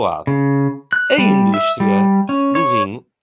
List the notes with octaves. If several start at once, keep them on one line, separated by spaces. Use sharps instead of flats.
C#3
F#6
G3
E5
G3
C#4
C#5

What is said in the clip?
lado, a indústria do vinho